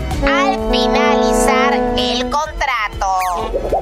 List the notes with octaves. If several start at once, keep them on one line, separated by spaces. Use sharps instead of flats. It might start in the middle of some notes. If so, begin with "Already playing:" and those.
A3 C#4
B3